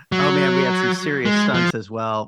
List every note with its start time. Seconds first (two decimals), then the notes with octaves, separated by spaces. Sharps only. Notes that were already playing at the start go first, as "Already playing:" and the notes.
0.12 F#3
1.25 G#3
1.54 F3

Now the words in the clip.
oh man, we had some serious stunts as well.